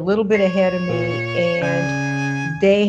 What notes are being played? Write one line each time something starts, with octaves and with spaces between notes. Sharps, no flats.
C#5 C7
A#2
C#3 D5 G#5 G6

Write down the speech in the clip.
little bit ahead of me and they